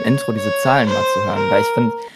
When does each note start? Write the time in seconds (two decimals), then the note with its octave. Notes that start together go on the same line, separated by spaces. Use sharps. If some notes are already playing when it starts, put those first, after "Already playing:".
Already playing: C#5
0.37 C#5
0.86 C5
1.35 A#4